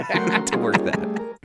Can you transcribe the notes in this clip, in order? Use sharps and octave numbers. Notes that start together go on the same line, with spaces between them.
F#3 A3 C#4 A#4 F#5 C6
G3 A#3 C#4 D#4 F4 G#4
G3 A3 G#4
A#4